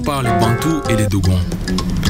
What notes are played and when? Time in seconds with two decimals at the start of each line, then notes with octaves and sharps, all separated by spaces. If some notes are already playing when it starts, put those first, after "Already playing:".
0.24 F3 F#3 F#4 F5
0.43 G4 A4 C#5
0.59 C#4
0.85 C4